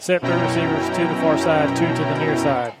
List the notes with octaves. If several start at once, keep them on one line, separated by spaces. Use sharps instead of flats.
F#2 B2 C#4 E4 G5 A#5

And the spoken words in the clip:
set, three receivers to the far side, two to the near side.